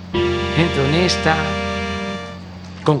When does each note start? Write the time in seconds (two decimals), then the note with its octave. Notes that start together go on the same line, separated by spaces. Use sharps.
0.14 E2 C3 G3 G#3 A#3 F4 D5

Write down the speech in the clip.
gente honesta, con